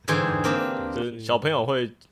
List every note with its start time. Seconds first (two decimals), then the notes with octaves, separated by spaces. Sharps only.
0.08 G#2 D3 E3 G#4 C5 G5
0.44 A#3 C4 D4 G4